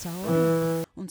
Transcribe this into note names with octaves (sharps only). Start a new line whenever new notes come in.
E3